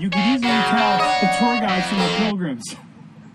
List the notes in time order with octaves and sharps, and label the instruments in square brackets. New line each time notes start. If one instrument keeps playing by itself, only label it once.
[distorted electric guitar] F4 C#5 [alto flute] G#5
[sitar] C#3 A#3 [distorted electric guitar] F#3 [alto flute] F#5
[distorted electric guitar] C4
[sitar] D4 D#5 [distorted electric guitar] C#5
[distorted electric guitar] F2
[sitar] A#3 C4 [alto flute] A4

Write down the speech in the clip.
You could easily tell the tour guides from the pilgrims.